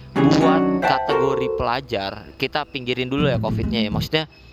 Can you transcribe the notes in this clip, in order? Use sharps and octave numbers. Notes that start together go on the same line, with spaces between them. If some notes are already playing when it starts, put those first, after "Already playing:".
G2 C#3 E3 C#4 G#4
D#3 F#3 C#4 D4 F#4
C5 E5 F#5 G5 A5
F#4 A4 A#4 C5
C#3 F3
A2
G#1 A2
G#3 A3
D#1 D#3